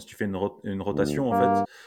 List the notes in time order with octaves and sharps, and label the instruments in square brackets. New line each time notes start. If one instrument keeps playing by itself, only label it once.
[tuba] D2
[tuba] G2 [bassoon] A#3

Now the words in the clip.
Si tu fais une, une, rotation, en fait,